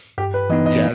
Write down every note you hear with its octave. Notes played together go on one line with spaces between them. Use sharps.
G2 G4
B4
E3 B3 D#4 D#5
D#5